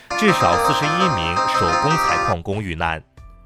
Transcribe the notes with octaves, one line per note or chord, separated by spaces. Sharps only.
D4 F4
C4 D#4
C4 D#4
A#3 D4
C4 D#4
D4 F4
C4 D#4
C4 D#4
C4 D#4
F4
C4 D#4
D#4 G4
G4
D4 F4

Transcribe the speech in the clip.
至少四十一名手工采矿工遇难。